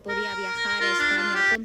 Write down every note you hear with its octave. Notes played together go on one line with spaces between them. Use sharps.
A#4
F4
D4
F4
G4